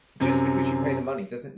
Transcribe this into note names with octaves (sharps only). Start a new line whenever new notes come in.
F#2 C3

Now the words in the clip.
just because you pay the money doesn't